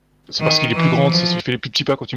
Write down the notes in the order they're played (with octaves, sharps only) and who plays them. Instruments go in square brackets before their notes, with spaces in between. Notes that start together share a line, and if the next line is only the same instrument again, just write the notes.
[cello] D#3
E3
F3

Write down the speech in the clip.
C'est parce qu'il est plus grand, c'est tu fais les plus petits pas quand tu